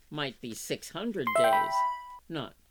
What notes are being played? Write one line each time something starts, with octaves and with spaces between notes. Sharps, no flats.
C6
E5
G5
B5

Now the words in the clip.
might be 600 days, not